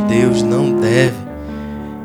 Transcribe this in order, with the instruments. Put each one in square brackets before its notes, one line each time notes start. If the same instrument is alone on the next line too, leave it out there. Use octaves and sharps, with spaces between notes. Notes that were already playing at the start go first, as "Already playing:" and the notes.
Already playing: [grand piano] G#3
[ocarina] F4